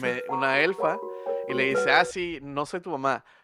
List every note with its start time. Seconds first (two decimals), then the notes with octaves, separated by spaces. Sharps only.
0.06 B4
0.29 F#5 A#5 C#6
0.54 G4
0.78 A#4 C#5 F#5 B5
1.03 F#4
1.26 A#4 C#5 G5
1.50 F#4
1.75 B4 F#5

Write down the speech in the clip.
me- una elfa. Y le dice, ah, sí, no soy tu mamá,